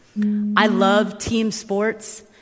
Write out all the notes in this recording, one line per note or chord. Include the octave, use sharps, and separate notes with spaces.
G#3
A#3